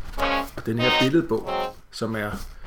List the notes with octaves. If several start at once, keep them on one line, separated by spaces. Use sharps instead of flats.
A#2 F3 G#3 C#4
D#3 F#3 C4 D#4
G#2 F#3 C4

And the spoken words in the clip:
Og den her billedbog, som er